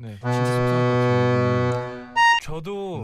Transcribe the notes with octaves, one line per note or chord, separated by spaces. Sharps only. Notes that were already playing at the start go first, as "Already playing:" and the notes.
B2
A#5